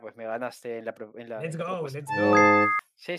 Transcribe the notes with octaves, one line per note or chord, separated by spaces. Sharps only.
G#2 A5
D#6 G#6 C7